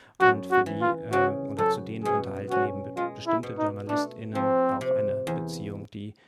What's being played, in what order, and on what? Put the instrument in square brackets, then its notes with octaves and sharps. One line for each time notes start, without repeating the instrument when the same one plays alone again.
[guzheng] F#2 [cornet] F#4
[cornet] F#4
[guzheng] E3
[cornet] F4
[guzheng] C#3 [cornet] F#4
[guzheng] F#2 [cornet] A4
[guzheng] B2 [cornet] G#4
[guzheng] C#4 [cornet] F#4
[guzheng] G#3 [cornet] F4
[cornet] E4
[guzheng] B2
[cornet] D#4
[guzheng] A3 [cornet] D4
[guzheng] F3 [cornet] C4
[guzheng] C3
E2